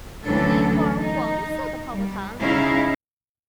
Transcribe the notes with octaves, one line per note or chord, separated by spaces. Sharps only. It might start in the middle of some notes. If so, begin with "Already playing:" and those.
D2 E3 F#3 C#4 D4 A4
D#4
G3
C#3 C#4 D#4 E4 E5 F5